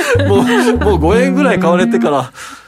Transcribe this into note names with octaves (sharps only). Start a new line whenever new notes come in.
G2
B3
D#2
F#3
F#3
A#3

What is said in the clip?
も う、もう5円ぐらい買われてから、